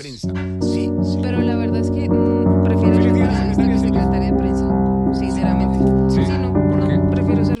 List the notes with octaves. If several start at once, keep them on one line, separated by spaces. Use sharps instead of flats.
F#2
F#3 A#3 D4
F#2
F#3 A#3 D4
F#2
F#3 A#3 D4
F#2
F#3 A#3 D4
C2
C3 G3
C2
C3 G3
C2
C3 G3
C2
C3 G3
F#2
D3 G3 D4
F#2
D3 G3 D4